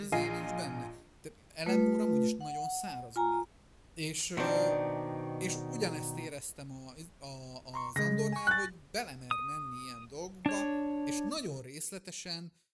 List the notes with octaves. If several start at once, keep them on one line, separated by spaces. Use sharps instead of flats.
A#1 F4 D#5 G#5 C7
A3 F4 B4
F#5
F4 G#5 A#5
B2 D#3 C4 D4
A#5 C6 C#6
C#3 G#3 A#6
G#5 C#6
F#6 A6
D#6
D4 C#5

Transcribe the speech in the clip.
izé nincs benne. Tehát Ellen Moore amúgy is nagyon szárazon ér. És, és ugyanezt éreztem a, a, az Andornál, hogy belemer menni ilyen dolgokba, és nagyon részletesen